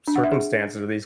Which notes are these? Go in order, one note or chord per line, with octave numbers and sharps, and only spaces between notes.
D4
F#5
E5
G#4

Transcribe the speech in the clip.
circumstances or these